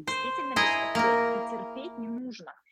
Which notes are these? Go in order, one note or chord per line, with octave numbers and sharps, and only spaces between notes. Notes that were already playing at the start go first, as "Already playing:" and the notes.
C5
E4 G#4 D#5 A#5
A#3 A#4